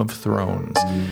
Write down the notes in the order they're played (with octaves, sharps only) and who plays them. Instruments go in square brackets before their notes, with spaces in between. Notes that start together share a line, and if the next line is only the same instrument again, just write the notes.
[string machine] A4 A#4
[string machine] F#2 D3 F#3 [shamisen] D5 G#5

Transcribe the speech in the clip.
of thrones.